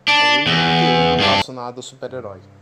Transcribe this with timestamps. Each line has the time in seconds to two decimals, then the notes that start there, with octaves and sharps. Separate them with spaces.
0.08 D4
0.46 E2
1.20 G2 D4